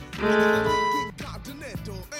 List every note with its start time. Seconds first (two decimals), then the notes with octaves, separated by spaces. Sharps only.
0.18 G#3 A3
0.67 B5